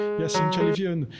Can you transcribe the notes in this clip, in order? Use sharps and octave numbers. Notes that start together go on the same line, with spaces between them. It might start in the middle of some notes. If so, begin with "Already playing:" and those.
Already playing: G#3
F#3
G#3